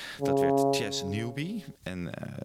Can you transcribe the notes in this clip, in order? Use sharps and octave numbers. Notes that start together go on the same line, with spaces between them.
C#3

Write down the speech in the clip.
Dat werd Chess Newby. En